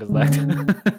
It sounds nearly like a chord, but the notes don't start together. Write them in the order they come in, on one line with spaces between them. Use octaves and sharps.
G#3 D3 C#4